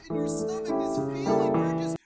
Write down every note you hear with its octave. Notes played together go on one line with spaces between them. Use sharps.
E3 A3 D4
A3
C#4 E4 G4
C#3
G3 A#3 E4 A4
E3